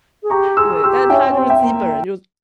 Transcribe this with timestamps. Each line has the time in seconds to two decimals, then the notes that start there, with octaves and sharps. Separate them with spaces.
0.22 G#4
0.30 G4 A#5 C#6
0.57 G#4 C6 E6
0.83 G4 C6 E6
1.09 C#4 E5 G5
1.28 C#4
1.36 C4
1.50 E5 G5
1.63 A#3